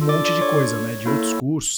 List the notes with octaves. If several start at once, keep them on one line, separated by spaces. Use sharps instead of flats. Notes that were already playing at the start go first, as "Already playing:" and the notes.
Already playing: D4 F4 A4
D5 D6
D5 D6
C#5 C#6
A#3 E4 A4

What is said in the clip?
monte de coisa, né? De outros cursos,